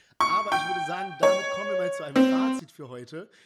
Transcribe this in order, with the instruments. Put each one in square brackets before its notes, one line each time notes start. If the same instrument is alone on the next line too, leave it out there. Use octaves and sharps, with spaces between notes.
[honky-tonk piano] C#6
G5
C#5
C4